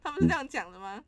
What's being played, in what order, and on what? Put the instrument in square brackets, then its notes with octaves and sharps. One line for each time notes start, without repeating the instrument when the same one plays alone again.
[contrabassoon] E2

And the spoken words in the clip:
他们是这样讲的吗？